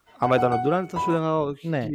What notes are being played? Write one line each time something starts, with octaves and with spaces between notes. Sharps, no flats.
F#5
F#5
F#5
B5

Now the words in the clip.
άμα ήταν ο Durant, θα σου έλεγα όχι, Ναι.